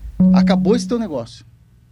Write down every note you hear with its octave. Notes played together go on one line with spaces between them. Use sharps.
F#3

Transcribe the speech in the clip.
Acabou esse teu negócio.